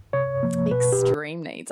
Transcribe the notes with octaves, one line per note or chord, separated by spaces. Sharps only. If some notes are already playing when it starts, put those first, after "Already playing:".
C3 C#5
F3 A#3
B2 B4
G4